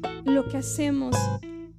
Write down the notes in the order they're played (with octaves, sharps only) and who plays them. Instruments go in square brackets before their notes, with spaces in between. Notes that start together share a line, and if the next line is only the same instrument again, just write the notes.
[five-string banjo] F#4 A4 F#5
A#4
[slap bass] A2
[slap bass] G#2 C3 F#3 [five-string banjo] B4 C5 G#5